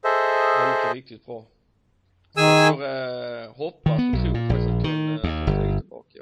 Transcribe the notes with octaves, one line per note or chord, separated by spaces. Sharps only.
G#4 A4 C5 D#5 E5
D#3 G#4 G#5 E6
D#3
B3
B1
A#2
A#1
D#3
D#2
G1